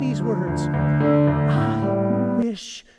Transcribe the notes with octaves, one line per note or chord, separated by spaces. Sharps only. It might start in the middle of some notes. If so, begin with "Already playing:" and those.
Already playing: D2
F3
D2
D2
D3
D2
A2
G3
B3